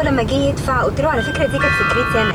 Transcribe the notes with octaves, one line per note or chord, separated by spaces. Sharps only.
G6 G7
C#6 D6 F6 A6 B6 D#7
D6 E6 F6
F#6 D#7 F#7 G7